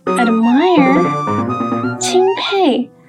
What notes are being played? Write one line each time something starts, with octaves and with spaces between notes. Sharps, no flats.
F#3 D#6
F6
D#6
A#5
G#5
A#5
B5
F3 D6
F#3
F3
D3
G#2
A#2
B2 D#6
A#2
A#2
B2 F6
F#5
F5
G#5
A#5
B5
F6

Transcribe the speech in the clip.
Admire? 钦佩，